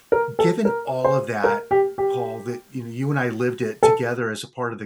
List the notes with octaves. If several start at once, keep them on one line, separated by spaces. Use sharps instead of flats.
A#4
A4
A#4
C5
A#4
G4
G4
A4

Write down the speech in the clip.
given all of that, Paul, that you know, you and I lived it together as a part of the